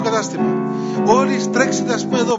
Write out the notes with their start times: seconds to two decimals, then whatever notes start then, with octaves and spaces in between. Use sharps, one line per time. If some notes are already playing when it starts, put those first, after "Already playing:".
Already playing: C#3 E3 G3 C4 E4
0.37 D3 F3 A3 C#4 F#4
0.95 C3 D#3 G#3 C#4 F#4
1.52 G#2 D#3 G3 C4 E4
2.11 C3 E3 G3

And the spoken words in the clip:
κατάστημα. Όλοι τρέξετε ας πούμε εδώ,